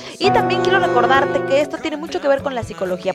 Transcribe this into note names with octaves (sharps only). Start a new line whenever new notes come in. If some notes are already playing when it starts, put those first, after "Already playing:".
G2 B2 F3 B3 F#4 F#5